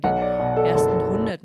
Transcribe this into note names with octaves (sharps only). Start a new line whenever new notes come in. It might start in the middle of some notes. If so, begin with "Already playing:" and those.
B1 F#5
D5
B2
A4
F#1 A4